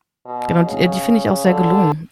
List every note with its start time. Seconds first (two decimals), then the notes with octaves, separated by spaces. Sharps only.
0.26 B2
0.66 C#3
1.45 D3